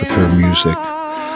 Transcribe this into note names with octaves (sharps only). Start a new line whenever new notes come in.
A2 G3 C4 E4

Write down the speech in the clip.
with her music,